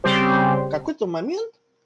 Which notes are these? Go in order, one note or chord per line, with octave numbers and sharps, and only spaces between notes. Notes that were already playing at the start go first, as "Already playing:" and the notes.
C#3 G3 C4 G4 C5